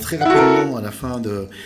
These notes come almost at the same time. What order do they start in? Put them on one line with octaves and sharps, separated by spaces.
F#5 E4 F#4 A4 A#4